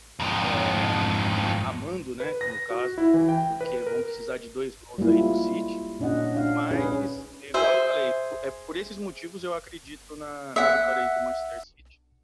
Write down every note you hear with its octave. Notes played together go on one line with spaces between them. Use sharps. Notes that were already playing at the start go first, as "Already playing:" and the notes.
F2 G#2
B4
A#6
F#4
E4
E3
G5
B4
A#4
G3 G#3 A#3 E4 F4
A#2 C#4 D4 D#5 F#5
D4 F5
C#4 D#4 G#4 B4 C#5
G#4 C5 E5
E5 F#5